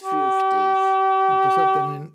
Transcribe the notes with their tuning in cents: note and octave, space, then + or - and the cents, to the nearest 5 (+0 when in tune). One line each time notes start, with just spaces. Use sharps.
G4 -35